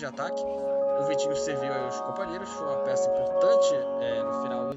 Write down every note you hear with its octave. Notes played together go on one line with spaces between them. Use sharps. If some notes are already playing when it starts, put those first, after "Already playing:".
Already playing: A#3
C#3 G#3
C#3 G#3
G#4
F#2 C#3 A#3 D#5
G#5
D#5
C#3 G#3 F#5
D#4
F#4
G#4
A#2 A#3 D#4
D#4
G#2 G#3
C#5
C#5
F#5
F#2 D#3 F#3 A#3 F#5
C#3 F#3 A#3 C#5
F#2 C#3 A#3
D#5
C#3 F#3 A#3 C#5